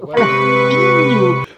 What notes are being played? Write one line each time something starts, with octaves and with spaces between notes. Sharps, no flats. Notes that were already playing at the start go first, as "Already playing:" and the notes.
C3 G#3 C4 G4 B4 C#6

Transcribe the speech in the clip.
agora. fofinho,